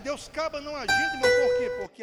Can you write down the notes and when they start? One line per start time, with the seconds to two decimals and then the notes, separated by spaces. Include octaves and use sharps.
0.89 G5
1.23 B4